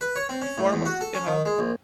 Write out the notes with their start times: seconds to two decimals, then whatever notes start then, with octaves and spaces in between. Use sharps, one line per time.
0.01 B4
0.16 C#5
0.29 C4
0.42 C#4
0.58 A2
0.73 E2
0.86 F#4
1.01 A4
1.14 C#4
1.27 D#3
1.46 G#3
1.59 A#1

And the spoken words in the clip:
de forma errada.